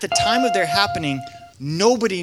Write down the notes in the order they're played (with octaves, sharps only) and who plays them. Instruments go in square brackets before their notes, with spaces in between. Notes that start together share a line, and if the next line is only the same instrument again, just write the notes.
[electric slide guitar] F5